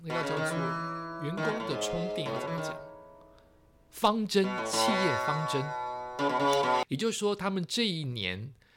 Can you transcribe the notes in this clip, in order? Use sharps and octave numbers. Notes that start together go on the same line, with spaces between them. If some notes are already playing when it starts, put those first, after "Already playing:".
B2
C#3
D#3
E3
D#3
A2
B2
A2
G#2
A2
B2
E3
D#3
B2
A2
A2
B2
C#3
B2
C#3
B2